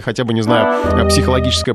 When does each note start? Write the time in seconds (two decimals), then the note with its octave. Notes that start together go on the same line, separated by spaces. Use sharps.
0.45 B3 D4 E4
0.84 E2 G3 D#5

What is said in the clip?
хотя бы, не знаю, психологическая